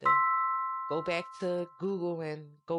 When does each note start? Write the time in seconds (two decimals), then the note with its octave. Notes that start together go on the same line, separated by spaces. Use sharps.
0.05 C6 E6 B6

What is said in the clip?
to go back to Google and go